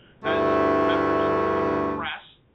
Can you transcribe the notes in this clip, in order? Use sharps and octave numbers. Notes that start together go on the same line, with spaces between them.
D2 G2 A3 E4